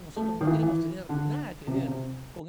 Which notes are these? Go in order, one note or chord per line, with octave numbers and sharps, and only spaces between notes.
A3
D#3
E3
E3
D3
C3
C#3
C3